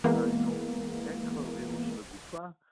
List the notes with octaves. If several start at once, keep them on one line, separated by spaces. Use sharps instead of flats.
E3 G#3 A#3 B3